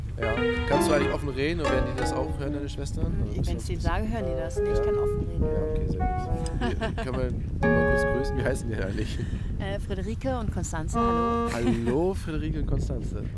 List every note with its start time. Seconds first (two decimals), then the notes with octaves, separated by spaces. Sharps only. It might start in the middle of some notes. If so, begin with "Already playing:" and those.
0.22 G#4
0.37 B3 A#4
0.72 G3 E4 F4 A5
0.88 D6
1.01 F#2 G#4
1.64 A#2 C4 D4 C#5
1.98 D#3 B3 C#4
2.45 D4
4.19 C3
4.56 G#4
5.41 D#3
5.99 F#4
6.26 E3
7.63 E3 A#3 G#4 C#5 G#5
10.94 A#3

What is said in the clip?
Ja. Kannst du eigentlich offen reden und werden die das auch hören, deine Schwestern? Oder bist Wenn ich denen sage, hören die das. Nee, Ja. ich kann offen reden. Ja, okay, sehr gut. Wie- Können wir die mal kurz grüßen? Wie heißen die eigentlich? Äh, Friederike und Konstanze, hallo. Hallo, Friederike und Konstanze.